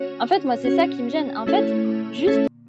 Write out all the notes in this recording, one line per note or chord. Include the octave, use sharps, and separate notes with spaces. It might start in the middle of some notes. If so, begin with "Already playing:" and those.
Already playing: C#4 F#4 C#5
C#4 F#4 C#5
A3 C#4 E4 A4 C#5
A3 C#4 E4 A4 C#5